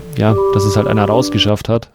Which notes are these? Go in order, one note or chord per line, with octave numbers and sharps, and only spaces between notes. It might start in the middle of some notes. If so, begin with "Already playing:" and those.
Already playing: E4 A4 D5
G4 D5 D6
B5
D6
D4 B4 D5